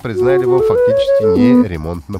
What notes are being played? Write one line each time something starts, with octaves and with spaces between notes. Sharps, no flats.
F#4
F#4
A4
B4
C#5
C#5
A4
B3